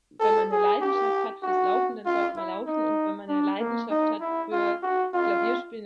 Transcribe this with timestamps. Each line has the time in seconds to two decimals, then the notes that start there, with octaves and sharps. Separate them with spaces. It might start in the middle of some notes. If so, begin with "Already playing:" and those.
0.20 A4
0.51 G#4
0.82 G4
1.43 F#4
2.06 F4
2.37 E4
2.67 D#4
3.29 D4
3.60 A#3
3.91 D#4
4.21 E4
4.52 F4
4.83 F#4
5.14 F4